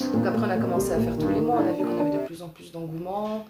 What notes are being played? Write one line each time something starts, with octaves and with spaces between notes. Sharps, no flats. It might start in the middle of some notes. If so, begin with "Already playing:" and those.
Already playing: G2 C4
A#2
A#2
F2 A#2
G3
A#2
G2 D#3
D#3
A2
D4
A#2 D4
D4
C3